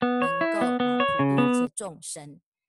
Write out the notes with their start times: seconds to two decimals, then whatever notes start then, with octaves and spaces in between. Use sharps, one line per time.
0.02 B3
0.22 C#5
0.41 E4
0.61 B3
0.80 B3
1.00 C#5
1.19 C#3
1.38 B3